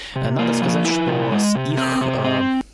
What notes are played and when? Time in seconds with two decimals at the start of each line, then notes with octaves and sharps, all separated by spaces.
0.16 C3
0.39 A#3
0.62 F3
0.85 E4
1.08 C3
1.31 G#3
1.55 C3
1.77 C4
2.01 C3
2.24 C4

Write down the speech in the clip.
э, надо сказать, что с их, э,